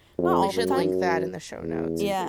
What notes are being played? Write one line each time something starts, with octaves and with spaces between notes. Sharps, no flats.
F2
F#2
E2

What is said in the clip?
not all We the should time. link that in the show notes if Yeah.